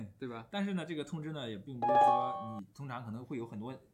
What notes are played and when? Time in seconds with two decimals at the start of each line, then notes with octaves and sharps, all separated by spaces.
1.82 G#5
1.89 D5
1.95 G#5
2.01 G5
2.07 C#6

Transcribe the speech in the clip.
对吧？但是呢，这个通知呢，也并不是说你通常可能会有很多